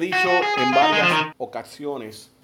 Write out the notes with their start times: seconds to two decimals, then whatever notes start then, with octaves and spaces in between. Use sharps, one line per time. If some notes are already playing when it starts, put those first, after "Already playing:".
0.13 F#4
0.27 F#4
0.42 G#4
0.58 G#4
0.73 F4
0.82 D#4
0.92 G#3
1.03 F3
1.12 D#3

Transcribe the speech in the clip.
dicho en varias ocasiones,